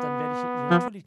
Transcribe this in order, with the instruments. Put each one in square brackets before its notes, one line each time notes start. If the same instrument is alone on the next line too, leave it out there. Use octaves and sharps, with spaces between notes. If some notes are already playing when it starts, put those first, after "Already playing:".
Already playing: [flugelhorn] B3
[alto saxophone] F3